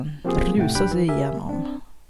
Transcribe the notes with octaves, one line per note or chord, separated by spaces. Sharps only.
F3 A#3 C4 F4 G4 G#4
A2 C3 A3 F#5 G5
A#1 D4 G4 G5 B5 F#6
E3
G4 A#4 E5 G#5
C4 D4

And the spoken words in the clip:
rusa sig igenom